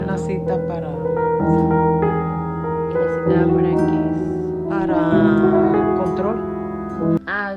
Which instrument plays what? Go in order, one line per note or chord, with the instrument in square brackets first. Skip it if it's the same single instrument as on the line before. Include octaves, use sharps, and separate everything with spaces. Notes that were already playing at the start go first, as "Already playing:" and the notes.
Already playing: [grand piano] E1 D#2 D#3 G#3 A#4
A#4
B4
A#4
B4
A#4
E2 D#3 G#3 A#4
A#4
G#4
A#4
B4
E2 D#3 F#3 B4
F#4
D#4
D#4
E4
F#4
E4
D#4
C#2 B2 G#3 E4
F#4
E4
F#4
G#4
E3 G#3